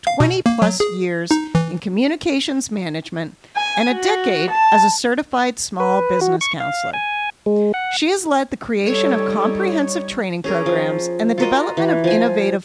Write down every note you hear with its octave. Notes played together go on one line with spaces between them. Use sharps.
F5
B2
A#3
F#3
G#4
D#4
E3
G#5
F#4
A5
B4
F#4
C#6
F5
G#5
G#3
F#5
G3 D#4 A4 C#5
C#4 G#4 A#4
F3
F4 F#4 A#4 D#5
E3
F3 G#5